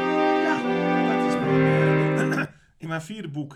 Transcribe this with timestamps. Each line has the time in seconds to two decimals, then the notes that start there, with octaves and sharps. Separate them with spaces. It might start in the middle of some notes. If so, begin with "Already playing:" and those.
Already playing: F3 C4 D#4 G4
0.60 F3 B3 D4 G4
1.42 D#3 G3 C4